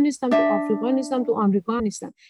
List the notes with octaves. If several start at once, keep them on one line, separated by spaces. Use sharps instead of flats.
D4 E5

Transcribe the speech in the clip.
نیستم تو آفریقا نیستم تو آمریکا نیستم.